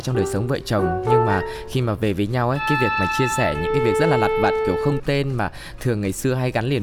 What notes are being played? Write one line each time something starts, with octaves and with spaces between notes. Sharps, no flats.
G4
F#4
A4
A#5
A5 E6
A4